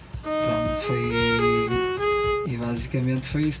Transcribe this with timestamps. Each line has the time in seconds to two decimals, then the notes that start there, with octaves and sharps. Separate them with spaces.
0.25 D#4
0.83 G#4
1.12 A#4
1.41 G#4
1.69 F#4
1.99 G#4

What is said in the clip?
Pronto, foi. E basicamente foi isso.